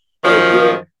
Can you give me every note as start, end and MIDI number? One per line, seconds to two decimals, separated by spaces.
0.24 0.75 42
0.24 0.75 51
0.24 0.75 53